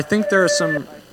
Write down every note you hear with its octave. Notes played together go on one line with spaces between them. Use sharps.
D#5
D5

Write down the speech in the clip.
think there are some